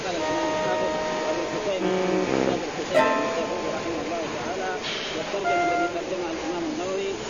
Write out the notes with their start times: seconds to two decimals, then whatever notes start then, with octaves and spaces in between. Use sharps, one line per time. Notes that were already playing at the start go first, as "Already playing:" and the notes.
0.18 D#4
1.81 F3 F#3
2.27 C2
2.94 A3 C4 D#5 E5
5.44 F5